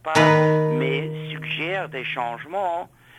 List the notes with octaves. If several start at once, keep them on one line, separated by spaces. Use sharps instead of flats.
D#3 A#4 B4